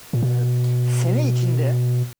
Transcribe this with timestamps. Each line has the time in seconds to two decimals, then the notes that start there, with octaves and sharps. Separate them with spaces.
0.13 A#2
0.23 B2